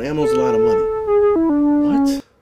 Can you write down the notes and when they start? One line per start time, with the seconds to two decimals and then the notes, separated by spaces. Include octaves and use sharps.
0.22 A4
1.07 G#4
1.21 G#4
1.36 E4
1.49 D4
1.91 C#4